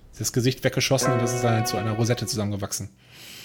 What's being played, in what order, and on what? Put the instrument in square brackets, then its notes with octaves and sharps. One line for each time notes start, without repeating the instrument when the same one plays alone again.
[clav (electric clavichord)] B2 C5 E5 [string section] F#4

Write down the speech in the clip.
Das Gesicht weggeschossen und das ist dann zu einer Rosette zusammengewachsen.